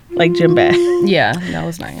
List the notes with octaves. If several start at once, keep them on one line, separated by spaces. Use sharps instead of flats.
F4